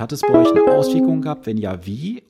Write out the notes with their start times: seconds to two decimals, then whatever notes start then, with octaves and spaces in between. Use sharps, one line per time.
0.23 G#4
0.34 E4
0.45 D5
0.56 G#4
0.67 C4